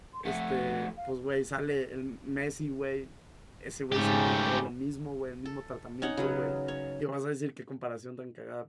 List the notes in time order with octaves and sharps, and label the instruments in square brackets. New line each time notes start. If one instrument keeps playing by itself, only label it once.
[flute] C6
[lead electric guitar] F2 A3 [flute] F#5
[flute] F5
[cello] G#2 C#3 [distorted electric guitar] A3 G4
[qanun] A4
C#4 D#4 C#5 F#5
C#3 F#3 B4
C#5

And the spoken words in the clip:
Este, pues, güey, sale el Messi, güey. Ese güey se inyectó lo mismo, güey, el mismo tratamiento, güey. Y vas a decir qué comparación tan cagada.